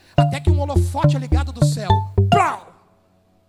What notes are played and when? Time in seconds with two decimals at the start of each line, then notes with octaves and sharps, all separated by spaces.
0.18 D3 F5
0.47 F2
0.76 F2
1.04 D3
1.32 D#2
1.62 D3
1.90 G2 A5
2.18 G2
2.32 F5